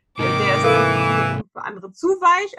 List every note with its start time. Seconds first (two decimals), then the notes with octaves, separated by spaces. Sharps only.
0.19 G#2 C3 D#3 D#4 D6
0.64 E3 A4 A#4 F5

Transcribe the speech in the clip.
Äh, der ist dann wiederum für andere zu weich.